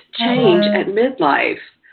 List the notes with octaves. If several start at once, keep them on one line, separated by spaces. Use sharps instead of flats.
A#3
G3
D#3
A3
G#3